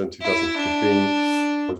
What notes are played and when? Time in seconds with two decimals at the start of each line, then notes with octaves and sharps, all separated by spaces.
0.21 E4
0.56 D4